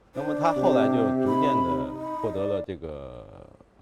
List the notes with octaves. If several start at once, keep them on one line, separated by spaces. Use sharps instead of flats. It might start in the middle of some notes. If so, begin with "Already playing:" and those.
D4 C5
C3 G4
D#4 B5
D#4
B5
D5